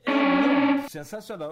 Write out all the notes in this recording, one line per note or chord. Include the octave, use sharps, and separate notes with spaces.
C#4 D4